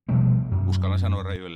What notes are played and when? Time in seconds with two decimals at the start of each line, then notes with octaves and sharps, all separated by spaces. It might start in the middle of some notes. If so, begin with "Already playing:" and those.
0.09 B2 F3 G3 A3
0.51 F#2